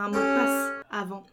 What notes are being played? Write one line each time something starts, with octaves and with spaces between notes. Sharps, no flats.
C#4 G4 A4 G5